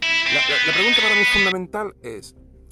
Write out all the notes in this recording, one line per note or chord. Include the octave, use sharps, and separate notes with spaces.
E4
C4
B3
D#4
B3
B3